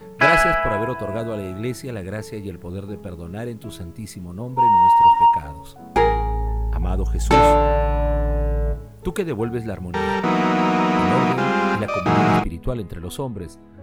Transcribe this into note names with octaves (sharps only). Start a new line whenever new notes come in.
E4 B4 E5 G#5
A#5
A1 G#4 A#4
D3 D4 A4 C5
G3 A4 A#4
E3 F#3 A#3 B3 D#4
G3 G#3 C4 F4
D5 D#5
A#2 D#3 E3 F#3 G#3